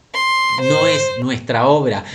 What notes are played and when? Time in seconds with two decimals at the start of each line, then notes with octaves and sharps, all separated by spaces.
0.14 C6
0.61 C5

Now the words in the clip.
No es nuestra obra.